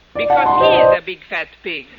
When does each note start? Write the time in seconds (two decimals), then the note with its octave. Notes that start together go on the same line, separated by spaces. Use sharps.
0.15 D5
0.30 F#5 A5
0.45 A5 C6
0.60 C5 D#5
0.70 D5
0.75 C5 D#5